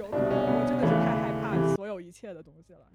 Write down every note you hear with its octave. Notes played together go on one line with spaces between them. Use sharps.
C2 B2 D4
C#4
B3
D#2 C#3 E3 A3
C3 E3